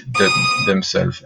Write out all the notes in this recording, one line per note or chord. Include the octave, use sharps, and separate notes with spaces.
D#6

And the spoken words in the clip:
them themselves.